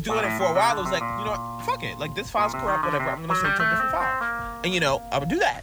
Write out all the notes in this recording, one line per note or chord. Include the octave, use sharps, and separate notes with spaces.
A#2
A2
A#2
C3
D3
C3
A#2
A#2
C3
D#3
D3
C3
F#3
G3
A3
C4
C4
A#3